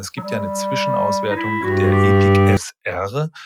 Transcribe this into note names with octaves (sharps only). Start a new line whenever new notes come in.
F#3
G3
D#4
E4
G2 F#4
G4